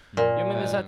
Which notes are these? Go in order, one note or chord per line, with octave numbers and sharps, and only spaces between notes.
A#2